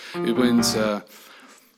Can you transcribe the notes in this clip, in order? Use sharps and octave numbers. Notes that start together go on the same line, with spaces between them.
F3
A#2
C2